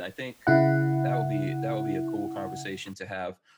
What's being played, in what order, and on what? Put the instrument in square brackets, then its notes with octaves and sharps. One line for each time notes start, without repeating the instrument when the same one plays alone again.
[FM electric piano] C#3 E4 F#5